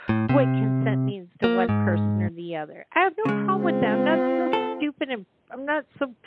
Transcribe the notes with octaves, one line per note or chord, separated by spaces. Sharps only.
A2
C3
A#3
G#2
C#3 G#3
C4 F4
A4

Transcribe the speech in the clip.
what consent means to one person or the other i have no problem with that i'm not so stupid and i'm not so